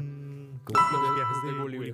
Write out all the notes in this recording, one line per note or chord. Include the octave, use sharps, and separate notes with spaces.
B5 E6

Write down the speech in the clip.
Mm, ¿Cómo? Los Es- viajes es de, de Gulliver.